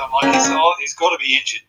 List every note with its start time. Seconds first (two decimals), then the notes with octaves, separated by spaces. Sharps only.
0.22 G#2 F#3 A#3 C#4
0.33 C4
0.44 C#4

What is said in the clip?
I'm like, he's oh, he's got to be injured.